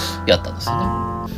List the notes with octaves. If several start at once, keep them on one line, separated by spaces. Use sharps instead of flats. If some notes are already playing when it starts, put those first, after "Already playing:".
Already playing: E3 G3
A#2